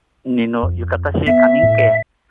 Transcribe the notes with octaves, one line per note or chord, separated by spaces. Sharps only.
F2
B3 E5
A2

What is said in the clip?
にのゆかたしかみんけ。